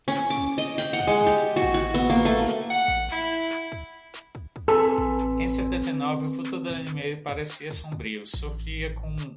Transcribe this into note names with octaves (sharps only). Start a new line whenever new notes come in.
C#4
D6
D#5
G5
F#5
G#3
G4
F#4
F#4
B3
A#3
A3
F#5
E4
C4 A4 B4 G#5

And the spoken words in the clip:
Em 79, o futuro do anime parecia sombrio, sofria com